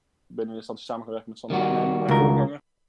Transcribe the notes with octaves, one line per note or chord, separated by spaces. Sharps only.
D#3 G3 F#4
C#2 A#4